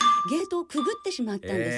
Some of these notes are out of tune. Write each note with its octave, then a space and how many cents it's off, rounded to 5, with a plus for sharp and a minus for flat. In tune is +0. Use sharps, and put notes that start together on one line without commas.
D6 +10
D6 +15